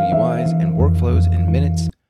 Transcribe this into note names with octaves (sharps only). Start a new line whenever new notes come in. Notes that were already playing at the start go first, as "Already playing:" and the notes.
Already playing: E3 F5
E3 E5
E3
F2
F2
E3